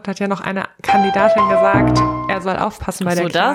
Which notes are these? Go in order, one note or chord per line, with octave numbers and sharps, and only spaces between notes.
G5
E5
C6
E5
B1
C6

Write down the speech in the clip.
Da hat ja noch eine Kandidatin gesagt, er soll aufpassen bei so, der Clara.